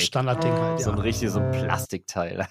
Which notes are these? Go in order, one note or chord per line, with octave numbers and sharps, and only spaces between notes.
E3
A1 F#2
G2 C3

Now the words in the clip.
Standardding halt, ja. So ein richtig, so ein Plastikteil.